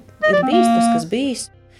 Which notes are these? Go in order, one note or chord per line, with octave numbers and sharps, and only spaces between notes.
D#5
D5
C4
A#3